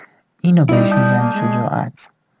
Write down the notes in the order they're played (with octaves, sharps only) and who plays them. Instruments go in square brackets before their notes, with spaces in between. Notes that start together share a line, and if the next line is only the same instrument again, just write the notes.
[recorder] G3 [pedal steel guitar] D#4 E4
[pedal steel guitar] A5 D#6 G6
[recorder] A#3
G#3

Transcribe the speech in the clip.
اینو بهش میگن شجاعت.